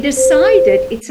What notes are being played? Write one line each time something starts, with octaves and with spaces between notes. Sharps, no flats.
C5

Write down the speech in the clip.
decided it's